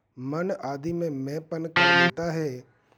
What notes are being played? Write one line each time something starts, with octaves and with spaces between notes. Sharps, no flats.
F3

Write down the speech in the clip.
मन आदि में मैंपन कर लेता है